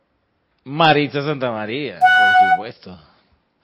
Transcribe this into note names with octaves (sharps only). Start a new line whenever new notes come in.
F#5